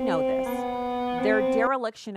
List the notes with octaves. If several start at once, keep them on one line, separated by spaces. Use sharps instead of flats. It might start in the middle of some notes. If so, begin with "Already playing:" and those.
Already playing: C4
B3
C4